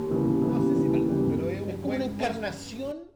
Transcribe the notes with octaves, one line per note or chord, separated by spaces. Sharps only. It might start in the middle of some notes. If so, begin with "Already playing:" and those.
Already playing: D#2
C#3 E3 G3 B3
D#2
C#3 E3 G3 B3
D#2
C#3 E3 G3 B3
D#2
C#3 E3 G3 B3
G2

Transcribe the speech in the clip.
No sé si tanto, pero es un como buen una encarnación.